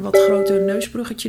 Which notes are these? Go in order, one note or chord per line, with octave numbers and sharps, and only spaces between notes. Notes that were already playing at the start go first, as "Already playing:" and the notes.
G4 D5